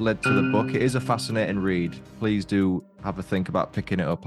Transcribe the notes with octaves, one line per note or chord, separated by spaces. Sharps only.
C3 F6 F#6 D#7